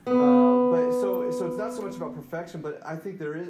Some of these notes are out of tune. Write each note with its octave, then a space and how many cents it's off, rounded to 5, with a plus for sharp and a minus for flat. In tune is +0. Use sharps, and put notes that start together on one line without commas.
B3 +10